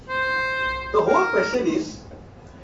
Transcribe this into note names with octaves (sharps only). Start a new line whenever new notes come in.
C5
A#4